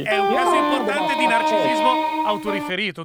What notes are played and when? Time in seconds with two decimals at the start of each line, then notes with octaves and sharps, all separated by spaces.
0.11 G4
0.33 F4
0.54 D4
0.98 D#4
1.19 D#4
2.47 D4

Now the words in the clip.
è un Io caso importante di narcisismo autoriferito.